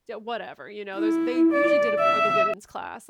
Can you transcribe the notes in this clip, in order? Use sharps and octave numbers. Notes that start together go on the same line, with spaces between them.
E4
D5
E5